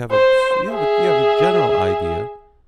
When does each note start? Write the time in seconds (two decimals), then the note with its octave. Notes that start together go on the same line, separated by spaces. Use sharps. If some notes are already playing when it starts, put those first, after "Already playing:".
0.11 C5
0.71 G#4 E5